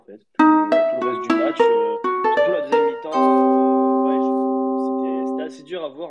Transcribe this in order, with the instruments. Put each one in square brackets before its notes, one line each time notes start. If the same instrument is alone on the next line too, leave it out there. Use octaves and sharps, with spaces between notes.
[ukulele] D#4
E5
F#4
E4
A#4
F#4
A4
D5
A#4
[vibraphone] C4 G4 C#5 G5 C6 D#6